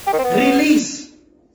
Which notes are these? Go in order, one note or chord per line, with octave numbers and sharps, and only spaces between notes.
G4
D#3
C4
B3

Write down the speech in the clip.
released